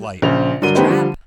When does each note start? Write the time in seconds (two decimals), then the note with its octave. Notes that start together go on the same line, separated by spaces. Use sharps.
0.22 A#1 C#3 C5 F7
0.62 G2 D3 F#3 A#4 D#7 G7
0.75 D#3 A3 B3 G4 B4 C5
0.88 D3 F3 G3